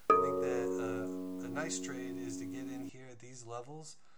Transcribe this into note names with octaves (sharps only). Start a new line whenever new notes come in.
F#2 A4